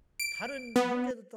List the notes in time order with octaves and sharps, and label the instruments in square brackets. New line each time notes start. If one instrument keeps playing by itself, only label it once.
[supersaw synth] D7
B3